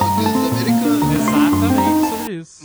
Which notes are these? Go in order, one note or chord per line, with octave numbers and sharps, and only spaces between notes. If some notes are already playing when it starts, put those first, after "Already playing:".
G2 A#5
A3
A5
C4
A#2
A#3
D4
D2 A#5
A3
C6
D4
F#2 C6
C4
A#5
D#4
A5